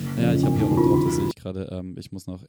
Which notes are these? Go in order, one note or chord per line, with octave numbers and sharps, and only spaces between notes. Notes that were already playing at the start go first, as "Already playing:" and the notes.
Already playing: F#1
F2 C#3
E1 D4
D#4
D#2 C#3 F#3
F4
E1 F#4